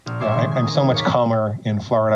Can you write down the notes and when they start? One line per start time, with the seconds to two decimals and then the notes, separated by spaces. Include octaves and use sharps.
0.06 A#1 F6
0.20 C#5 E5 G#5 C6 D6
0.34 C3 D#3 G#3 C#4
0.51 G#5 D#6
0.66 G#4 A#4
0.94 C#5 F5 F#5 A#5 D6 B6